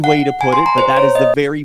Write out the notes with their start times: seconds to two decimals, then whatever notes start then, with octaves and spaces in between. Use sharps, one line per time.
0.04 F#5
0.41 G#5
0.53 C6
0.66 A#5
0.78 C5
0.97 C#5
1.15 D#5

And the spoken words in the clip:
way to put it, but that is the very